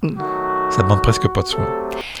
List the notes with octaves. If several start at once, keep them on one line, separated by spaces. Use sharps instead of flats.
D#3 F#3 A3 F#4
C3 F#3 A3 A4